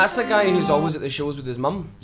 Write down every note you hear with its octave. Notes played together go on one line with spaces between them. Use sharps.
F4
C4
A3
G3 G4